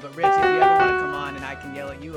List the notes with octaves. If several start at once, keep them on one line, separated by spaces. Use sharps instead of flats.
G4
F#4
G4
F#4